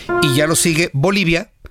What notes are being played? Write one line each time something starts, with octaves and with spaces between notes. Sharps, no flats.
F4